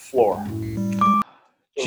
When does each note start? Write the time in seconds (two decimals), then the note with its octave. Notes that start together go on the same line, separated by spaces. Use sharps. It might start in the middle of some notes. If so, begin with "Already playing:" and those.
0.18 G2
0.32 G2 G#3
0.45 F#2 A2
0.62 C2
0.77 G3
1.01 F3 G#3 D6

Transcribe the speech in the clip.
floor. So